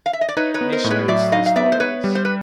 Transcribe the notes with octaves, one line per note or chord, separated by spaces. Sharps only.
F5
E5
D#5
D5
D#4 B4 C#5
B4 C#5
B3
A#4 C5
A2
B4 C#5
F#3 D5 E5
D#4 D#5 F5
F5
B3 D5 E5
C5
B3 B4 C#5
G3
C5
B4